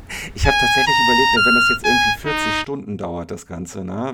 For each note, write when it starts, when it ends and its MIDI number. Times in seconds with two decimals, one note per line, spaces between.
0.45 0.86 80
0.87 1.36 82
1.37 1.75 89
1.84 2.12 80
2.26 2.61 63